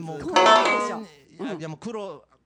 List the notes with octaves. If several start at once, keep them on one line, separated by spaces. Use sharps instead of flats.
F#3
A3
G3
G#3